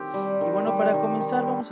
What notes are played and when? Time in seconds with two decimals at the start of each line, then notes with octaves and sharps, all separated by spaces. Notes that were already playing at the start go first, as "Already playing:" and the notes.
Already playing: D#3 C4 G4
0.14 G3
0.41 D#3
0.67 G3
0.94 D#3
1.21 D#3